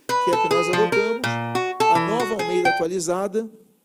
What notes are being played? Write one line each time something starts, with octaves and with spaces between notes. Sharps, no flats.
B4
A4
G#4
F3
A#4
A#2
F#4
A4
E3
F#4
G#4
G5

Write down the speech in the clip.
que é a que nós adotamos, a Nova Almeida atualizada,